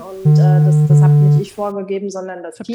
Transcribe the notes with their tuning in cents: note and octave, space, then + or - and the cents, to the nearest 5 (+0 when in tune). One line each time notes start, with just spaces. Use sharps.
D3 +45
D3 +0